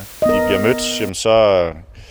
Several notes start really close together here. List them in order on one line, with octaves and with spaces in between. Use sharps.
D#5 B3 A#4